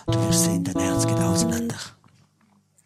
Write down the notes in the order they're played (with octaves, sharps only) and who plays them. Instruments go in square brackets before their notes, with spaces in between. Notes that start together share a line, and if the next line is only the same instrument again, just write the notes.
[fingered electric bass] A#2 [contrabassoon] E3
[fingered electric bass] F3
C#4
[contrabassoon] E3 [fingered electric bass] C#4
[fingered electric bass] A#2
F3
A#3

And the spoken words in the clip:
Du wirst sehen, dein Herz geht auseinander.